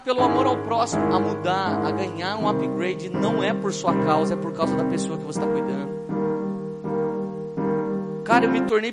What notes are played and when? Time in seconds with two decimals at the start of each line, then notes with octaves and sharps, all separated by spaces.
0.18 G#2 D#3 G#3 C#4 E4
0.92 G#2 D#3 G#3 C#4 E4
1.66 G#2 D#3 G#3 C#4 E4
2.40 C3 D#3 G3 C4
3.14 C3 D#3 G3 C4
3.87 C3 D#3 G3 C4
4.62 C3 D#3 G3 C4
5.35 D#3 G3 A#3
6.09 D#3 G3 A#3
6.84 D#3 G3 A#3
7.57 D#3 G3 A#3
8.31 D3 G3 C4 F4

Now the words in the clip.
pelo amor ao próximo a mudar, a ganhar um upgrade. Não é por sua causa, é por causa da pessoa que você está cuidando. Cara, eu me tornei